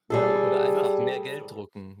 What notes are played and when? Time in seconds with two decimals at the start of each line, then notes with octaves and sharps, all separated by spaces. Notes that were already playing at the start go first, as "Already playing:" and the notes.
0.10 G3 G#4 A4